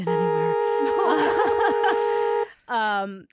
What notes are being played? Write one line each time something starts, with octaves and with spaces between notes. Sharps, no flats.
G#4 A#4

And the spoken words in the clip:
in anywhere? um,